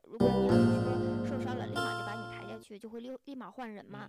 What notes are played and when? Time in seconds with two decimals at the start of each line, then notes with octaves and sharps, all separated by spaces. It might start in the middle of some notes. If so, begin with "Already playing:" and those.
0.20 C2 G3 B4
0.49 A#1 G#2 F3
1.76 F4 A4